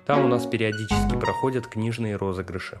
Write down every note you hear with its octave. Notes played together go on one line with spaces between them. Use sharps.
A#3 C#4 F#4
F#6
G1 G#3 F#5
B2
A#5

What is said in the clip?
Там у нас периодически проходят книжные розыгрыши.